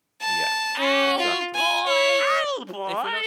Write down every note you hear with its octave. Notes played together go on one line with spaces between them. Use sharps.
A5
C#4
F4
G#5
C#5